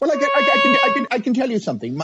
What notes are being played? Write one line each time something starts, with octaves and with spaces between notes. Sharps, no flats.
C#5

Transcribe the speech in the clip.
Well, I can, I, I can, I can, I can tell you something.